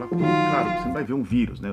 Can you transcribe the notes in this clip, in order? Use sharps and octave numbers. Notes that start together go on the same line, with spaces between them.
F3
D#3 F#3 F4